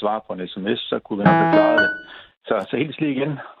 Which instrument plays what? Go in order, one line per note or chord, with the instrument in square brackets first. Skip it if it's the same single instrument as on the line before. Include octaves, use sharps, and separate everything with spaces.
[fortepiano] E3
D#4
F#6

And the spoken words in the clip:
svarer på en sms, så kunne vi nok have klaret det. Så, så helt lige igen.